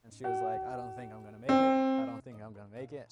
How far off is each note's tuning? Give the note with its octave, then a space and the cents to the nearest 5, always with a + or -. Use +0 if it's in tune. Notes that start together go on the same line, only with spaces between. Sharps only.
F#4 +40
C4 +20